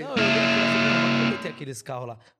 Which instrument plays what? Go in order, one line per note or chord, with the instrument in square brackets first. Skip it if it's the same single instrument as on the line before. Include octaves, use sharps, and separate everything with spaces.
[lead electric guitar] A#3 E4